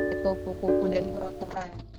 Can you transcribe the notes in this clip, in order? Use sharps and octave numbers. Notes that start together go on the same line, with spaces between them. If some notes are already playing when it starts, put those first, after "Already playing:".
Already playing: D4 F#4 A4 D5 A6
D4 F#4 A4 D5